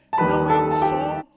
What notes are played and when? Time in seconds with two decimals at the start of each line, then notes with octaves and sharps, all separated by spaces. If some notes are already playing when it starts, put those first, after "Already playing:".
0.13 A5
0.18 D#2 D#3 G3 B4 B5
0.50 A4 A5
0.71 A5
0.82 G4 G5